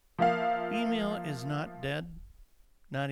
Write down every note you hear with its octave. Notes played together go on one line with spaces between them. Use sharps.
F3 A#3 E5 F5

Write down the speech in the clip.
Email is not dead, not